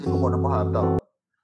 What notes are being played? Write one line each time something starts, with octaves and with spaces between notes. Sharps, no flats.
F#2 E3 C4 F#4 A4
E3 C4 F#4 A4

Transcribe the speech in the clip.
Así como nos hemos adaptado.